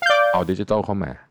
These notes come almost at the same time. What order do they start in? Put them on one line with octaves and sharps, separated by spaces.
F5 G6 D5 D6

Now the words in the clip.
เอาดิจิทัลเข้ามา